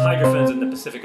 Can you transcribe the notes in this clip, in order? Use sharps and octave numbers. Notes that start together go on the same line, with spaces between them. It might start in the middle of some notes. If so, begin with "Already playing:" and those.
Already playing: C3 D#5
C4 C5